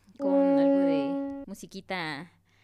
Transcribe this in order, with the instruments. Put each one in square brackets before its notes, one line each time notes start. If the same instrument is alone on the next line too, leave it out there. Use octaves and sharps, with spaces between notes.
[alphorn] C#4